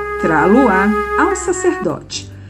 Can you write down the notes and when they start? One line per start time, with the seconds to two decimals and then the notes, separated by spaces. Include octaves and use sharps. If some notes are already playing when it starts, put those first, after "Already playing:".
Already playing: G#4
1.31 F#4
1.41 F4
1.51 F#4